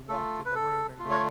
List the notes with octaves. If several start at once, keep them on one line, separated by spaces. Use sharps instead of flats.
A3 F4 A4
B4
A4
A3 F4
C#5